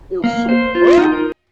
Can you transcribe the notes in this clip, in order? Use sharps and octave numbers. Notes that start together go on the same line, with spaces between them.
A#3
C5
F4
D#4
A#4